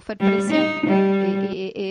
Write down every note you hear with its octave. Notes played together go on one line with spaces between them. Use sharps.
G3
D#4
G3